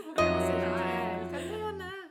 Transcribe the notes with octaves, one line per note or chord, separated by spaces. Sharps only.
F2 F#3 D#4 F4 D#5 E5